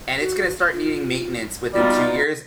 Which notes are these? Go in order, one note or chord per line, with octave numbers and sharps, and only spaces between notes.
F#4
F4
G3 B3 D#4 F4 F#4 D5